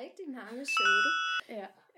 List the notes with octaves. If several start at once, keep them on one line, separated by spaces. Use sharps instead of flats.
E7
E6
F#6